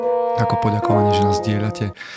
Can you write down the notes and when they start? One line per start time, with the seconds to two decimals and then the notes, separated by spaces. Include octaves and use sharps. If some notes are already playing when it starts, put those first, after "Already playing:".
Already playing: A#3 B4
0.82 F4
0.90 G#3 D#4
1.39 F3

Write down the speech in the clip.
ako poďakovanie, že nás dielate